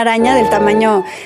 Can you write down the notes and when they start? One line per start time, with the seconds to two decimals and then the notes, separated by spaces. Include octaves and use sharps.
0.21 D#2 A5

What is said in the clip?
araña del tamaño